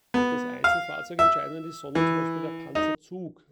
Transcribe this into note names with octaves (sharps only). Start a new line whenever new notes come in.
B3
F5
E5
E3
D#4